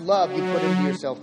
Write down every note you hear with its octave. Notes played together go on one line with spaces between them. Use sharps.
F#3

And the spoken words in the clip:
love you put into yourself